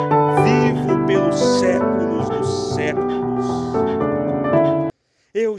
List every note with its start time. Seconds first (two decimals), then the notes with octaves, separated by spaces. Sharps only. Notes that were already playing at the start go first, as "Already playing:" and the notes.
Already playing: D3 B4 B5
0.11 D3 A4 A5
0.28 F#5
0.37 D2 G4 G5
0.63 B2
0.89 G3 E4 E5
1.15 G3 D4 D5
1.41 G2 B3 B4
1.57 D5
1.64 G3 C#5
1.72 B4
1.81 A3 A4
1.94 G3
2.18 B1 G4
2.30 A4
2.40 B1 G4
2.71 B1
2.97 B2 G4
3.22 B2
3.36 G4
3.49 E2
3.74 F#2 A3 A4
4.00 C#3 D4 D5
4.27 C#3
4.44 D5
4.52 D3 E4 E5